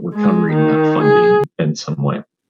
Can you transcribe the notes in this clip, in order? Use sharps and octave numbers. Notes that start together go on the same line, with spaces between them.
G#3
D#3
G#4